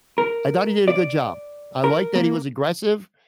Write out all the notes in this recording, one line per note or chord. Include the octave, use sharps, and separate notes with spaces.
A#4
D5
A#4
A#3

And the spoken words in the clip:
I thought he did a good job. I like that he was aggressive.